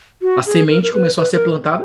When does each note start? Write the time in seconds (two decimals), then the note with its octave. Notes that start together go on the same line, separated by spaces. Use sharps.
0.22 F#4
0.46 G#4
0.70 A#4
0.83 A#4
0.93 B4
1.17 B4
1.33 A#4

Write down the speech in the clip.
A semente começou a ser plantada